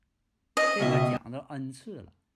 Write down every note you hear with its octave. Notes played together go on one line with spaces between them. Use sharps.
D#5
C#2 B2 E5